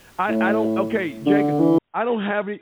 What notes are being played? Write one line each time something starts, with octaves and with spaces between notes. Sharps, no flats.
A2
D3
E3